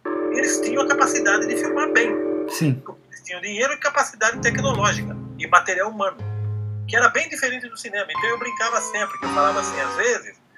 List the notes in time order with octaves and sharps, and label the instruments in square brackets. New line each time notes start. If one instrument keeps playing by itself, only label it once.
[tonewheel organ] D#4 F4 G4 A4 C#5 D5
[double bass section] B1 F2 D3 G#3 C4
[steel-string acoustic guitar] G#2
[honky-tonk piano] C6 C7
[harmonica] A3 B4
D6
[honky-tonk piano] F#2 A#5 [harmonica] G3 F#4 D#6
[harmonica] B3 C5 D#6